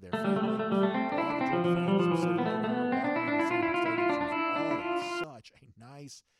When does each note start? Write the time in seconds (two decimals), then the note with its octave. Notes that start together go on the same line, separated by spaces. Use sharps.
0.13 A3
0.24 G3
0.36 A3
0.43 G3
0.48 A3
0.59 A3
0.72 G3
0.83 A3
0.94 C4
1.12 D4
1.18 E4
1.30 D4
1.41 C4
1.53 F3
1.64 F3
1.77 F3
1.88 G3
1.99 F3
2.11 E3
2.23 F3
2.38 B3
2.46 A3
2.64 A3
2.69 B3
2.92 C4
3.04 D4
3.16 E4
3.28 D4
3.39 E4
3.51 F4
3.63 E4
3.74 F4
3.86 E4
3.98 F4
4.09 D4
4.21 D4
4.32 E4
4.56 D4
4.71 E4
4.79 F4
5.02 F4